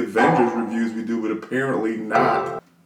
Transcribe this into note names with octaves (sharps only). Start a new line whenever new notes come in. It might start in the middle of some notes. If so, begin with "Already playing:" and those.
C4 D4 F#4 B4 G#5 A5
F3 A3 G4 C5 E5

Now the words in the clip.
Avengers reviews we do, but apparently not.